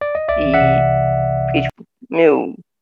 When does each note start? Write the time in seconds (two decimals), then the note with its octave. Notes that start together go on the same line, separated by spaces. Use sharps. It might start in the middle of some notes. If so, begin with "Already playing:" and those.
0.01 D5
0.15 D#5
0.28 C2 D5 E5
0.46 E3
0.54 E5 F#5
0.61 C3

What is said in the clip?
E fiquei tipo, meu,